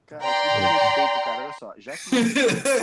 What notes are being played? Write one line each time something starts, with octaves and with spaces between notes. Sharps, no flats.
D5 G5 A#5 C6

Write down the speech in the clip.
Cara, que desrespeito, cara. Olha só, já que.